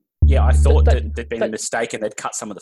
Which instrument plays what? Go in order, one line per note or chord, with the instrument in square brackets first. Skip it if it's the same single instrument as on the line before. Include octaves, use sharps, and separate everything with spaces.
[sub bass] D2